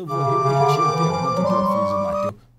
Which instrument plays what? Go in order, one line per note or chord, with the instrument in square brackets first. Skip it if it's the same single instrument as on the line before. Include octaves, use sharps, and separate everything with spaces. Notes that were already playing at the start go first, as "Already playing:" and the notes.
[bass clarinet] C#3 [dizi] D6
[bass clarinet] C3
C#3
D3
D#3
E3
F3
F#3
[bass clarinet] G3 [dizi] C6
[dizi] C#6
D6
D#6